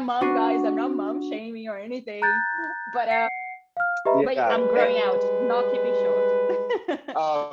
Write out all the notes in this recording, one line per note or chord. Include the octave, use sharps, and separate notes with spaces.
B3 D4 F#4 F#6 C7 D#7
A#5 F#6 G6 A6
F#5 C7 C#7
F5 F6
G4 B4 D#5 E5 A#5 B5
G3 G#3 B4